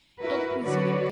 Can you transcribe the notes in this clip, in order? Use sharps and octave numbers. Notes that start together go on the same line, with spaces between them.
E4 F#4 A#4 B4
D3 F#3 F#4 B4 C#5 D5